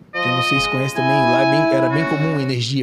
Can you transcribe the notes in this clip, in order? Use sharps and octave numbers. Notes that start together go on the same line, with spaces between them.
F3 D#5
G#3
E4 G#5
C#4 F#4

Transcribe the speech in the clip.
que eu não sei se conhece também, lá é bem, era bem comum energia,